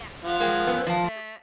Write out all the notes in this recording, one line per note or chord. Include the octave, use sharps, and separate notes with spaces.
F3 F5 F#5
G#3 A#4 G5
F#2 B3
F3 F5 A5